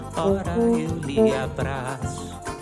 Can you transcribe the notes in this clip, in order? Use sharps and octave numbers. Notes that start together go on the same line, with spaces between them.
G3
A#3
A3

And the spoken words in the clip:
ora eu lhe abraço,